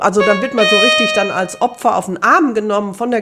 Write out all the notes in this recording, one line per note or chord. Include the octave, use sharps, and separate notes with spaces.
C#5
D#5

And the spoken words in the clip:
also dann wird man so richtig dann als Opfer auf den Arm genommen von der